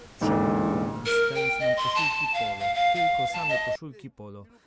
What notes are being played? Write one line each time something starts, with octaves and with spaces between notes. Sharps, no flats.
A1 D#2 G#2 D3
A#4
G5
D#5
C6
A5
F5
F5
F5
F5
A5
D#5